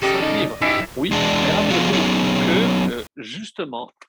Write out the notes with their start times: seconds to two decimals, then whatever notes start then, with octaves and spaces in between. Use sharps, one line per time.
0.03 C#3 G4 A4 D5 D#5
0.22 D#4
0.61 F#2 E3 D#4 G4 E5
1.11 E2 G#3 D4
1.70 F3 B3 F4 F#4 G#4
1.92 F#3 B3 C#4 D#4 G#4